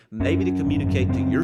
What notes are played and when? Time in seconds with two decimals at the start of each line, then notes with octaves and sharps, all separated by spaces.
0.20 F#2 C#4
0.42 F#2
0.65 G#1
0.87 F#2
1.09 C#3 C4